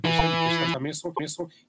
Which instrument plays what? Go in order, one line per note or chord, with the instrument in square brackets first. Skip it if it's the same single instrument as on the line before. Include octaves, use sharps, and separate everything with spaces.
[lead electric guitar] E3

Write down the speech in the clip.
que este, que este também são, são